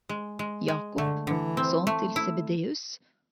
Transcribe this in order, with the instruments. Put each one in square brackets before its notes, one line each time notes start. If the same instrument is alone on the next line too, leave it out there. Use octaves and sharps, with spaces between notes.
[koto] G#3
G#3
G#3
[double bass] D3 [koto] A3
[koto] D3 [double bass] E3
[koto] C4
A3
E4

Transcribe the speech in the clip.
Jakob, sønn til Sebedeus,